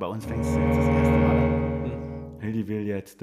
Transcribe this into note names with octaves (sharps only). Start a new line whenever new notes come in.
D#2 C#3